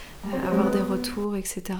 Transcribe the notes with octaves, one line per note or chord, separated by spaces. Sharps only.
G3
C4
F#3
G#3
B3